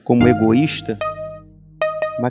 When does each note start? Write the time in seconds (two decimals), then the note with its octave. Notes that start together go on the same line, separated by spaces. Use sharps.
0.20 G1 G2 D#3 F5
1.01 D#5
1.82 D#5
2.02 D#5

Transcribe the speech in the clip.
como egoísta uma